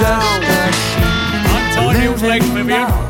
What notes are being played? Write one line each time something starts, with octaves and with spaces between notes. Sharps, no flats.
G#4
D5 A5
E3 A3
A3 F5
G#3
A4